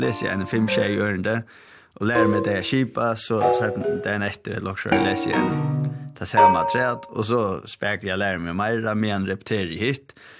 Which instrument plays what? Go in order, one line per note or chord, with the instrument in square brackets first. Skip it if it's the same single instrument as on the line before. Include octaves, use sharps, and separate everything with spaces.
[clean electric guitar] D4 F4
G2
[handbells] C5
[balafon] E4 A#4 B4 C#5 C6
F#4 B4 D5 D#5 F#5 G#5
G#4 E5
[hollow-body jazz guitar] D4 E4 A#4 C#5 F#5 G5
F#3 B3 D#4 F#4 A#4
B2 D3
[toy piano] G#4 C#5 A#5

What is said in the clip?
leser jeg en fem tjej i ørende, og lærer meg det jeg kjipa, så, så den etter, eller også leser jeg en ta samma träd och så speklar jag lära mig mer med en repetering hit